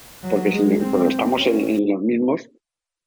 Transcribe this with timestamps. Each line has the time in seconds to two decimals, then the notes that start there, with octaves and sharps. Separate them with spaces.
0.23 F#3
0.52 G#3
0.80 C4
1.37 C#4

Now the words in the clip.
porque si pues estamos en, los mismos,